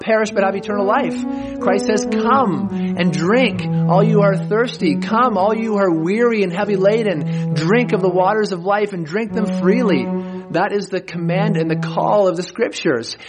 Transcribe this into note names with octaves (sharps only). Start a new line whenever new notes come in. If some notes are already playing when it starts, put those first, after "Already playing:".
A3
B3
C#4
B3
A3
G3
F#3
F#3
F#3
E3
F#3
A3
G3
E3
E3
F#3
E3